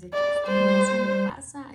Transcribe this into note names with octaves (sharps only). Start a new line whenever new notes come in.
D5
G3 C5
G3